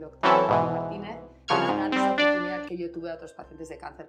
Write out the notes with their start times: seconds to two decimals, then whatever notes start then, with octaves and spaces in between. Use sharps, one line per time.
0.23 E3 F#3 C4 C#4 E4 A4
0.49 G#2 B2 E3
1.48 C2 C#3 F3 C#6 F6 G#6
1.69 G#2
1.92 G3 C4
2.18 D4 D5